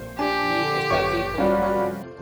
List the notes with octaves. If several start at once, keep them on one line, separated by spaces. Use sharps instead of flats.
D4 G4 G#5
D3
G1 F#2 B4 C#5 C#6
G3 C#4 F4 F#4